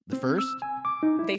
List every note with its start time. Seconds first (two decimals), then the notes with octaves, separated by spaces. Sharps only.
0.13 C4
0.38 E6
0.62 G#5
0.85 D6
1.03 D#4
1.19 E4